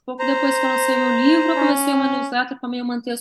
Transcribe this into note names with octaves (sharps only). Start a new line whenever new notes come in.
C5 A#5
C#4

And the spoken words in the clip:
Pouco depois que eu lancei meu livro, eu comecei uma newsletter para meio manter as